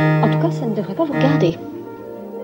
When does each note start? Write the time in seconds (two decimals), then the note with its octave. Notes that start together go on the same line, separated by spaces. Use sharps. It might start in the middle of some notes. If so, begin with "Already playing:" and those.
Already playing: D#3
1.12 D#3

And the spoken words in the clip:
En tout cas, ça ne devrait pas vous regarder.